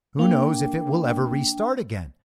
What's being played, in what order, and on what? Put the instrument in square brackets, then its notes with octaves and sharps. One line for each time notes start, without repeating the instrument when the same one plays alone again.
[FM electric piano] A#3 [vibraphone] D4 G5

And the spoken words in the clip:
Who knows if it will ever restart again?